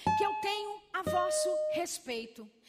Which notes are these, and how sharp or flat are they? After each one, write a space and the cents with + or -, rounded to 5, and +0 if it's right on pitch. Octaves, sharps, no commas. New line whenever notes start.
A5 -40
D#5 -25